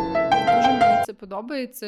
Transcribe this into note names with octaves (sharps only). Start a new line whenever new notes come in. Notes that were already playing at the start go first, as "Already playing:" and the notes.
Already playing: E3 A5
E5
G5
F5
G5
F5